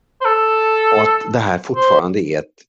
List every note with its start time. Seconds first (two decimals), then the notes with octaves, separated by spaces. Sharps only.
0.21 C5
0.25 A4
1.75 C5